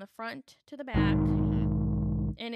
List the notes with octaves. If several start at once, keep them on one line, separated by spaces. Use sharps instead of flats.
B1 G#2 D#3